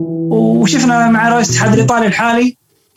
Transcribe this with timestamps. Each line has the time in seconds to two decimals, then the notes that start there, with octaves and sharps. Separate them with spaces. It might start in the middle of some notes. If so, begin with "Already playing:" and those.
Already playing: E3
1.49 B2
1.74 C3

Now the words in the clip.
وشفنا مع رئيس الاتحاد الإيطالي الحالي